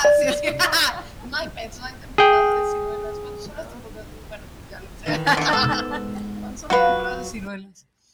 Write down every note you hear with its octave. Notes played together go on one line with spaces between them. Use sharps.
D5
G#4 G5
D#3 E3
D3 A3
G#2 B3 A4
F#3 F4 F#4 B4